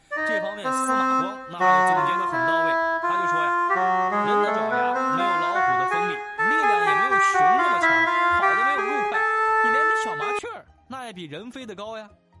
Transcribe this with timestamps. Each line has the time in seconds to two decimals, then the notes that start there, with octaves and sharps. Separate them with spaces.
0.11 D5
0.16 D#4 D#5
0.64 C4 C5
0.88 C4 C5
1.60 F#3 F#4
1.96 F4
2.32 E4
3.03 F4
3.69 G4
3.75 F#3 F#4
4.11 G#3 G#4
4.47 A3 A4
4.71 B3 B4
4.94 C4 C5
5.18 F4 F5
5.55 F#4 F#5
5.91 G#4 G#5
6.38 A4 A5
6.62 G#4 G#5
6.82 G#5
6.86 G4 G5
7.10 G4 G5
7.34 F#4 F#5
7.58 F4 F5
7.75 F5
7.82 E4 E5
8.06 F4 F5
8.42 G4 G5
8.78 G#4 G#5
9.13 A4 A5
10.21 G#4 G#5